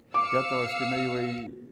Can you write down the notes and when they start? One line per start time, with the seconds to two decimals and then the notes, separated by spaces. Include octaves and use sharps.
0.14 F5 D6 E6 C#7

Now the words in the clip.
teatavasti me ju ei,